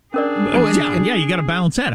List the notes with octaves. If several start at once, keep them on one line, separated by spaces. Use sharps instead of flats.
C#4 D4 G#4 A#4 D5